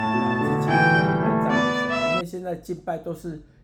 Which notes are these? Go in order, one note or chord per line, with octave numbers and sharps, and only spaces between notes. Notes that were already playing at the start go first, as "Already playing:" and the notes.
Already playing: A2 A5
B2
D3
E3 G5
G3
A3
B3 D5
E5